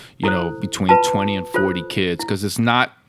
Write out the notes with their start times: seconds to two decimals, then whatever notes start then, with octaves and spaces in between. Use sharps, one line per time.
0.23 E4 A4 C5
0.89 F4 B4 A5
1.54 F4 A4 C5
2.19 E4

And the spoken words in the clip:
you know, between 20 and 40 kids because it's not